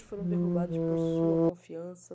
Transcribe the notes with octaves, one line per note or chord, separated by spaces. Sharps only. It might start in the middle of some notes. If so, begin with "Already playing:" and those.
F3
E3